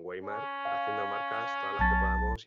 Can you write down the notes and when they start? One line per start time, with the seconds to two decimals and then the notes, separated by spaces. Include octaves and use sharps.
0.23 C#4
0.65 F5
1.79 B1 A5 A6